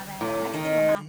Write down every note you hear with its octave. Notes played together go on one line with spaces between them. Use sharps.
A2
D#3